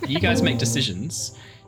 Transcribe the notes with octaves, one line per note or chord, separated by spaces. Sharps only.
G2
A#3
C4
A#2